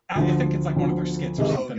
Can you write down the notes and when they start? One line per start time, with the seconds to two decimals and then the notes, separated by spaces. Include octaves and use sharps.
0.15 D2 D3 F3
0.76 D2 D3 F3
1.38 C3 D#3 G#3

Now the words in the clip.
I I think it's like one of their skits or Oh, something.